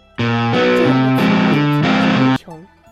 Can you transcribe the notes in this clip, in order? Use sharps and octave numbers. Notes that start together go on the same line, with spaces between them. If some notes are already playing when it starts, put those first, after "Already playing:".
A#2
F#3 B3
C3
F3 G#3 C4
D3
F3 G#3 C4 F4
C3